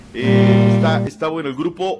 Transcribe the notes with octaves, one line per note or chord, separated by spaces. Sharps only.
A#2 G3